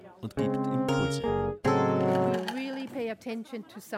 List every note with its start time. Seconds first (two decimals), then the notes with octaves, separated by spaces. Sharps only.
0.37 C#3 G#3 C4
0.88 C#3 A#4
1.24 F#1 G2 D3 A#3 G#4
1.65 A2 C#3 F#3 G#3 C4 A4